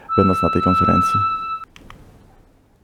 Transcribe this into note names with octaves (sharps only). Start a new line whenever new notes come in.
E6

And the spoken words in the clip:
będąc na tej konferencji.